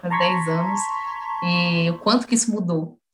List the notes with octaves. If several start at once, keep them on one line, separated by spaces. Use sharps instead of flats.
A5 A#5 C6 C#6 G#6 B6